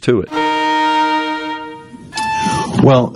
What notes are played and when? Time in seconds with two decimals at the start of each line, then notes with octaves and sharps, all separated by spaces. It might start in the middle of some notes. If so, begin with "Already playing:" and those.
0.30 D#4 A#4
2.14 A5